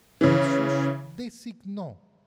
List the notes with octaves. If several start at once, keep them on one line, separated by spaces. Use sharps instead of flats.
C#3 E3